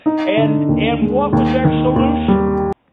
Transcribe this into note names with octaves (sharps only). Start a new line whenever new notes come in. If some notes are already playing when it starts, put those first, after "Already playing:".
D#4
D3
D#2
G#3
D#2
D#3
D#2
G3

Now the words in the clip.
And, and what was our solution?